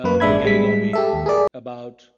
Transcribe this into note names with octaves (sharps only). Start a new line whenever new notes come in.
F#2 A#3 B4
A1 G#3 D4 E5 B5 G#6
A2 G3 G#3 B6
G4 A4 E5
D#2
G#4 A#4 D5